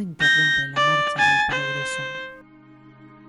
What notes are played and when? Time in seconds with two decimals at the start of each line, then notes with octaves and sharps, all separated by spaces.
0.20 G6 A#6
0.76 D5
1.18 G#5 A6
1.52 C5